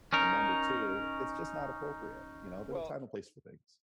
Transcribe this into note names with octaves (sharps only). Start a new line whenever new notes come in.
C#4 D#4 A#4